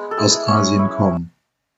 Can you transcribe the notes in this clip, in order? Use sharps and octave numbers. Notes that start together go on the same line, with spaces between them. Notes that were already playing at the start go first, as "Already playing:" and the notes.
Already playing: G#3 B3
A4
E4 G#4
C#4
E4